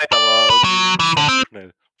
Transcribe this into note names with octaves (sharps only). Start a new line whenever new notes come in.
D5
B4
F#3
E3
D3
C4